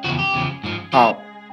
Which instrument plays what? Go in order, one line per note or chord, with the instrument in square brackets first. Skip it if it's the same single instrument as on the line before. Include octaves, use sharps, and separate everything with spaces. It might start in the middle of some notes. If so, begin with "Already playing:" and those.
[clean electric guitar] E2 C#3 F3 F#4
G4
E2 C#3 F3
G#2 F3
F3 G4